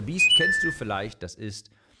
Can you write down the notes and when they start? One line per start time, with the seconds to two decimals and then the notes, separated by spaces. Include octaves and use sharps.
0.19 D#7
0.30 F#7
0.40 A6